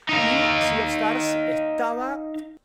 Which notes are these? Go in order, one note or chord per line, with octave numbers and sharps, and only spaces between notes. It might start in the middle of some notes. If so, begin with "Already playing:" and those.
D#4 F5